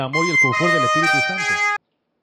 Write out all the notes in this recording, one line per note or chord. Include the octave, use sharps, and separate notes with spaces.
C6
D#5
G5
G#4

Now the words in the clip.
amor y el confort del Espíritu Santo.